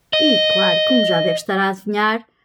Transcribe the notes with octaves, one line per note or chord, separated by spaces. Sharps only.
D#5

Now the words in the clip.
e, claro, como já deves estar a adivinhar,